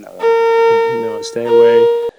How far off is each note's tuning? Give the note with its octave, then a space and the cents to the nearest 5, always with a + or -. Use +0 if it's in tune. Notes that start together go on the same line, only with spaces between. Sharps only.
A#4 -30
A#4 +15